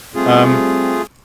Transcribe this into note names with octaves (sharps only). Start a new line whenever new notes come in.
G3 A3 C4 F4 G#4